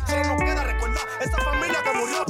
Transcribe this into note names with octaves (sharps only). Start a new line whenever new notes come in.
D4
F#4
A4
C5
C5
B4
A4
G4
F#4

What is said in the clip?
Solo nos queda recordar esa familia que murió.